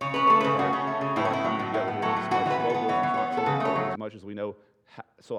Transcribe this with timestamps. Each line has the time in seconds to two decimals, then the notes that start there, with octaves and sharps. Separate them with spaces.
0.01 C#3 C#5
0.14 C#4 B4
0.27 A3 A4
0.41 B4
0.44 C#3
0.59 C#3 F#4
0.73 C#4
0.87 A3
1.01 C#3
1.16 A2 E4
1.25 C#4
1.30 B3 E4
1.45 F#3
1.59 A2
1.74 A2 E4
1.88 B3
2.02 F#3 A4
2.17 A2
2.31 E3 F#4
2.45 E3 C#5
2.50 B4
2.60 B3
2.70 A4
2.74 B3
2.89 E3 C#5
3.03 E3
3.14 B3 C#5
3.32 B3 A4
3.46 C#3 B4
3.60 A3 C#5
3.75 F#3